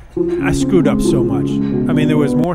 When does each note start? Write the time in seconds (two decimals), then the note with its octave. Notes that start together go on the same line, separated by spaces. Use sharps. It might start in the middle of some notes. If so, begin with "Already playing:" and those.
0.16 F3
0.38 C#3
0.60 C4
0.83 G#3
1.05 F3
1.27 C#3
1.49 G#3
1.72 B2
1.94 D4
2.16 B3